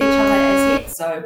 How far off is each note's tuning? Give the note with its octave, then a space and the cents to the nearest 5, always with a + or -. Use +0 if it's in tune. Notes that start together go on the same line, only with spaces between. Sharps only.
C#4 -10